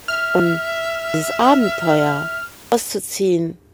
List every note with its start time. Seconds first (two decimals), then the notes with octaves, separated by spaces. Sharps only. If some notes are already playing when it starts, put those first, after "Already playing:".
0.08 E5 F6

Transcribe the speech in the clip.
Und dieses Abenteuer auszuziehen